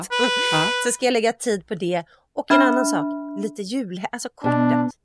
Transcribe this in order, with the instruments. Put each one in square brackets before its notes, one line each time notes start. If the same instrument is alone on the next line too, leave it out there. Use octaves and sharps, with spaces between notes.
[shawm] B4
[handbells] D4 E5 B5 F6
[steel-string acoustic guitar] B2 [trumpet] D4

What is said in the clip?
Ja, ja. Så ska jag lägga tid på det. Och en annan sak, lite jul, alltså kortet.